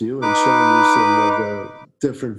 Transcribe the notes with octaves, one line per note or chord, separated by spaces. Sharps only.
D#4 B4 D6